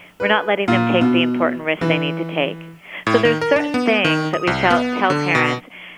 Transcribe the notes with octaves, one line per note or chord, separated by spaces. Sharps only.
B4
A#2
B2
E3
A2
D#3
A#4
D4
B3
D#3
D#6
C2
B3
D3
B2